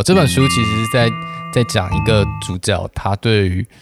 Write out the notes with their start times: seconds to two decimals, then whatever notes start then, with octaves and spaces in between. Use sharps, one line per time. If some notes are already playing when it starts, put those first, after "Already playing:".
0.13 F2 F3 C4 A#6 D#7
0.39 D6 C7 F7
1.01 E3
1.92 D2 G#2 D#3 A5